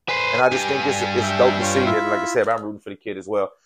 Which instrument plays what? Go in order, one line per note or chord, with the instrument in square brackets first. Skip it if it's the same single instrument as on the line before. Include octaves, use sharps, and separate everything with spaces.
[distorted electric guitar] B4 C5 [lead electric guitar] G#5
[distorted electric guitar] G2 G3
[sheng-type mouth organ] E5 G5
F4 C#5 G5
E4 F4 E5